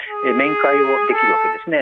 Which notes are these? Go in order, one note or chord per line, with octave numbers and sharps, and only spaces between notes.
G#4
A4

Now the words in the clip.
えー、面会をできるわけですね。